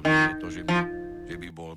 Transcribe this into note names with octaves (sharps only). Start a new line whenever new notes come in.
D#3
F3